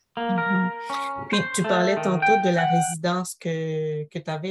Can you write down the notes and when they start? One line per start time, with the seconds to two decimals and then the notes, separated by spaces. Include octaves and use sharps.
0.17 A#3
0.38 A#4
0.90 C#4
1.33 C5
1.64 A3
1.97 D#3
2.22 G5
2.58 F#5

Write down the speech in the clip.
Mm-hmm. Puis tu parlais tantôt de la résidence que, que tu avais.